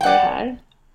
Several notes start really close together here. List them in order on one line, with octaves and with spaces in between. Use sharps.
G5 F#5 D5